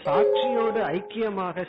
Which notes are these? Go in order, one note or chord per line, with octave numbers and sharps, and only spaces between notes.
C#5
G#4
C5
A5
G#5